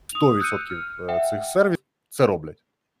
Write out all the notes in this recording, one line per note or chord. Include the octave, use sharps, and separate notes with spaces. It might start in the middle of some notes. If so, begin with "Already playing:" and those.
D#6 F7
E6 F#6 G6 C#7 D#7
F6
E5 F#5 G5